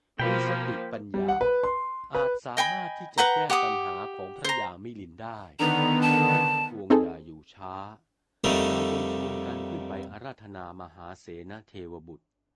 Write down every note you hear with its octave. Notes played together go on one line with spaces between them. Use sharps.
B2 F3 A#3 G5 B5
G3
F#5
B4
C6
B4
D#5 G5 G#5 B5
B4 F#5 G5 A#5
G4 F#5 D6 D#6
C5 A#5
D3 D#3 B3 A#5
A5
C4 D#4 G#4 A4
F2 D3 D#3 G3 A3